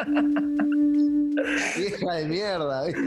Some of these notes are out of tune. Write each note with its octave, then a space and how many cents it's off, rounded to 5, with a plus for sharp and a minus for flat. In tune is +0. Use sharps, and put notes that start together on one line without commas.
D4 -5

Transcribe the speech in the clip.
Vieja de mierda.